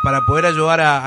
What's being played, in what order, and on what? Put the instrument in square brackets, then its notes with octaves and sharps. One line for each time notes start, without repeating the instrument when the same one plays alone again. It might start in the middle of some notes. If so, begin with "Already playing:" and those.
Already playing: [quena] D#6